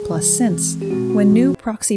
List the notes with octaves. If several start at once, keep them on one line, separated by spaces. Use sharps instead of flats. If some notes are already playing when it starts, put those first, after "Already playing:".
Already playing: G#4
C3 E3 G3
E3 G#3 C4
G4
B2 G#3 C4 F#4
F#4
A2 F3 A#3 C#4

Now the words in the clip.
plus since when new proxy